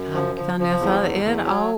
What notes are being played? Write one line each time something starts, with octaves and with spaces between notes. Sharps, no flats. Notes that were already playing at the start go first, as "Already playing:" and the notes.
Already playing: F#2
F3
F3
F3
E2
E2
E2
F#3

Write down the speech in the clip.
Hamingju þannig að það er á